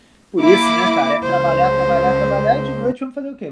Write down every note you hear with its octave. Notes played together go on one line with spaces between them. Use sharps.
A#3 E4 D6
C#2 C5